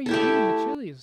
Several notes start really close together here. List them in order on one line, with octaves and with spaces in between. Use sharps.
A4 E4 G4 A3